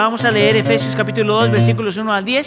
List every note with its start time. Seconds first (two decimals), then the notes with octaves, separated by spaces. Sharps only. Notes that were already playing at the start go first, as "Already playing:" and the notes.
0.19 C3
0.30 C3
0.40 C#3
0.50 C3
0.65 C#3
0.80 C3
1.40 A#2
1.56 A#2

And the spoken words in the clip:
Vamos a leer Efesios capítulo 2, versículos 1 al 10.